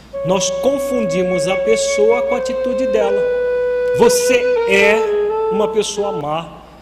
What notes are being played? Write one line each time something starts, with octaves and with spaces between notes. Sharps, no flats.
C#5
C5
A#4
B4
A#4
A4
G#4
A4
G#4
A4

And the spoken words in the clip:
nós confundimos a pessoa com a atitude dela. Você é uma pessoa má,